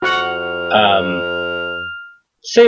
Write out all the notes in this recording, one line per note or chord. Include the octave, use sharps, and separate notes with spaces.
F2 F#4 F#5 F6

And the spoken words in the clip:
but um, say